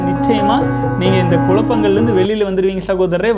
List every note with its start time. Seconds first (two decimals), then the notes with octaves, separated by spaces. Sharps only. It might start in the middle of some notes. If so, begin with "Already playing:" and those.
Already playing: B2 C#4
0.15 C#4
0.38 C#4
0.61 B2
0.83 B2
1.05 B2
1.28 C#4
1.51 D#4
1.73 D#4
1.96 A#2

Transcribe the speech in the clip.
நிச்சயமாக நீங்கள் இந்த குழப்பங்கள்லேருந்து வெளியில் வந்துடுவீங்க சகோதரரே.